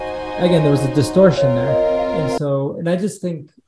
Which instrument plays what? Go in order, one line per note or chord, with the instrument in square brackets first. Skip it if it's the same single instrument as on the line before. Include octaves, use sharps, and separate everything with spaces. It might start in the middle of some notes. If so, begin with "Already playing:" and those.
Already playing: [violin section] D#4 F#4 C5 D#5 G#5
[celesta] C#5
[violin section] C4 F4 A#4 [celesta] C#5
[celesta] D#5
F5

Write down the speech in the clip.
again, there was a distortion there, and so and I just think